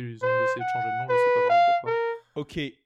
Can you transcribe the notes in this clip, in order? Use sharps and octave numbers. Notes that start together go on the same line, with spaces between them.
C5
F#5
B4
F5
A#4